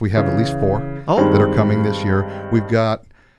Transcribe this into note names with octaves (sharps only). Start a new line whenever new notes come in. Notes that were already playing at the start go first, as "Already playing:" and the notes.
C#3 E3
G2 D#3 G3 G#3 C4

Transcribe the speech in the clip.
We have at least four Oh, that are coming this year. We've got